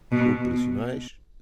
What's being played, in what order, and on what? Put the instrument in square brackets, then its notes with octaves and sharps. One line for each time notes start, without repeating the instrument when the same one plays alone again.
[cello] B2